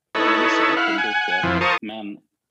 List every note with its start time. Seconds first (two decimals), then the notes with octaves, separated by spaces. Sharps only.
0.15 D#4 E4 A4 B4 C#5
0.77 E4 F5 F#5
0.98 F#5 G#5
1.43 F2 E3 F3
1.61 F4 A#4 C5 A5 C#6 D#6